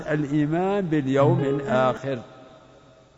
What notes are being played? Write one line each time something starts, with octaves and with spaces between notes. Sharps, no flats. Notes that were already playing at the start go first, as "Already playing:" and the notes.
C3
G#4
A3